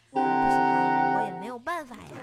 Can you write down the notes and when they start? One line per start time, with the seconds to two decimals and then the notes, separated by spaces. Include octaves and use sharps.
0.15 D3 C4 E4 G4 F#5 A#5